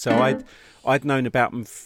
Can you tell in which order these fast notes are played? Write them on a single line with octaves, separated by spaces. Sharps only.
D4 A3 C4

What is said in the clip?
So I'd I'd known about them